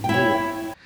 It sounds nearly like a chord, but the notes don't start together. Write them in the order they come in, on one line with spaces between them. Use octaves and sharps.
G5 E4 C#5